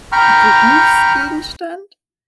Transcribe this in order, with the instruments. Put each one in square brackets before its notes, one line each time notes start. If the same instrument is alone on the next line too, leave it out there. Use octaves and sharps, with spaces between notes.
[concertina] G5 A#5 B5 C#6 F6